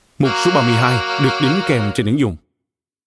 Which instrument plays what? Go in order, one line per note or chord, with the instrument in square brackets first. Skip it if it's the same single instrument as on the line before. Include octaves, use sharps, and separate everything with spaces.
[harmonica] F#3 A#3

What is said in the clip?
mục số 32 được đính kèm trên ứng dụng